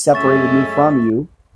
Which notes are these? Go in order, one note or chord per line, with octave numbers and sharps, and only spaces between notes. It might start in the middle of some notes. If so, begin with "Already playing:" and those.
F#2 G#3 A3 C#4 E5 C#6 A6 E7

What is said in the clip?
separated me from you.